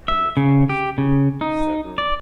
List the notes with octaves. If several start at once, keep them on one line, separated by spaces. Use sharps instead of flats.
E5
C#3
G4
C#3
D#4
D5